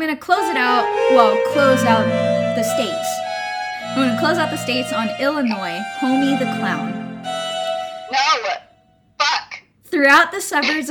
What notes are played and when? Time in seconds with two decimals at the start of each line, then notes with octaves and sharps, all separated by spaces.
0.35 G4 A4
0.64 G#4 A#4
0.92 A#4 C5
1.50 A2 F3 A#3 C5 D5
2.07 D5 E5
2.65 E5 F#5
3.22 F#5 G#5
3.79 A#2 F3 A#3 E5 F#5
4.38 D#5 F5
5.51 F5 G5
6.10 C3 F3 A3
7.24 E5 F#5